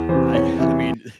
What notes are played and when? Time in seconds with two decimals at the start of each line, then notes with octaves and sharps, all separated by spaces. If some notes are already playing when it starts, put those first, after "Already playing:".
Already playing: E2
0.09 E3 C5
0.14 C3
0.35 E2 C#5
0.59 C3 E3 E5